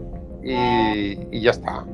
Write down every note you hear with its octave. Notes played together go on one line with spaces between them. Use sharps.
C#4 F#4 A5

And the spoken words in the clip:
Y, ya está.